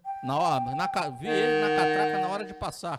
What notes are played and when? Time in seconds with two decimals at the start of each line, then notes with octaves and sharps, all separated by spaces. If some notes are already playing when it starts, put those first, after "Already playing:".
0.05 G5
1.25 D#3 F#5